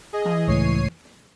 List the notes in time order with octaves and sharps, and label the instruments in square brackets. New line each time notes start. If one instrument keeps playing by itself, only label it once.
[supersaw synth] G#4 D#5
[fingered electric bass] C#2 A2 [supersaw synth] C#5 C7 D#7